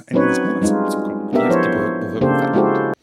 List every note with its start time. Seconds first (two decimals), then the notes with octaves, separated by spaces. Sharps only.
0.13 F#3 C4 C#4 D#4 B4 C#5
0.62 G3 G#3 D#4 F4
1.33 B3 D4 G4 A#4 E5
1.49 F3 E4 C5 C#5
2.21 C#3 A#3 D4 G4 A4 C5
2.54 G#3 E4 F#4 G4 A4 C5